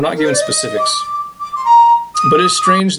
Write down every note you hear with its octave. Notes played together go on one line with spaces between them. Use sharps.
A#4
C5
D5
D#5
D6
D6
C6
A#5
D#6
D#6
D#6
D6